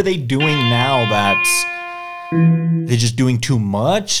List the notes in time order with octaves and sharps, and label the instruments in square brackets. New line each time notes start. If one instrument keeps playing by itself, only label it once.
[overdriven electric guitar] F4
[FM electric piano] E3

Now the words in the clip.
are they doing now that's they're just doing too much.